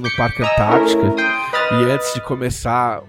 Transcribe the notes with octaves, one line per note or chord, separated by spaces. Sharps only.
D6 G6 B6 C#7
D#5 G#5 A#5 D#6 E6
A3 C#4 E4 A#4
G5 C6 D#6
B4 D#5 B5 D#6 F6 A6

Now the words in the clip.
no Parque Antártica e antes de começar